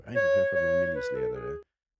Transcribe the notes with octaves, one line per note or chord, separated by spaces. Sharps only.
C#5
C#5
B4
A4
G#4